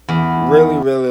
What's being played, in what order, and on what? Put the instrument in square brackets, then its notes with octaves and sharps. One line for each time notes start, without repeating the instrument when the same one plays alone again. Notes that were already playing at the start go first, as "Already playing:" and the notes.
[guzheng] E2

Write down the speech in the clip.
really, really